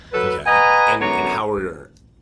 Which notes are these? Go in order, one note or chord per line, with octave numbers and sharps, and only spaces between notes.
F#3 A4 B4
B4 D#5 F#5 G#5 A#5
F#2 D3 B3 C#5 A#5